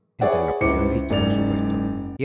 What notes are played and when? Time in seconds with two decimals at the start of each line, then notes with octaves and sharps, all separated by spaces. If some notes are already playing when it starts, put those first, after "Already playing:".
0.21 G#4 B4 C#5 D5 E5 F#5
0.61 C#2 E4 B4 C5 D6 C#7
1.10 F#1 G#2 D5 F7